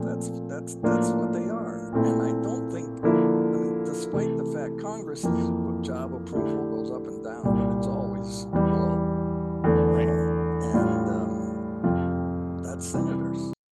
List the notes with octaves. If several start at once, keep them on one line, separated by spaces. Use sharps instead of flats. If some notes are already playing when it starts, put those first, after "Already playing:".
Already playing: A#2 F3 A3 C4
A2 F3 A#3 D4 F4
A#2 A3 C4 E4
D3 F3 A#3 E4
C3 E3 A3
F2 E3 A#3
D3 A3 E4 G4
C2 A#2 G3
E2 E3 G3
E2 D3 A3
A2 G3 D4 F4
F2 C3 F3 C4 F4
C3 E3 G3